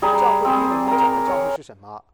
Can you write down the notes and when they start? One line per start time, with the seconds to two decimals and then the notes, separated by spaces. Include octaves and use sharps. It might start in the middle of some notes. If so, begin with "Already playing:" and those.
0.02 G3 G#4 A#5 B5
0.45 C4 G#4
0.70 D5
0.87 A#4 A#5
1.27 C#5